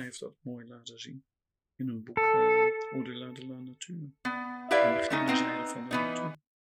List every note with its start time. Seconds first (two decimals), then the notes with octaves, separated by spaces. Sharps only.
2.17 A4
4.25 B3
4.71 E4 G4 B4 D5 E5 F5
5.10 A3 C#4 D#4
5.27 B3 C4 D#4
5.91 E3 B3 D#4